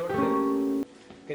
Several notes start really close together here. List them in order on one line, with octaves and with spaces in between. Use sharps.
G4 A3 C#4 A#3